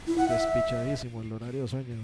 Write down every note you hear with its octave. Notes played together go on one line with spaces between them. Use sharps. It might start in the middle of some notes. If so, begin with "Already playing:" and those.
E4
F#5
E5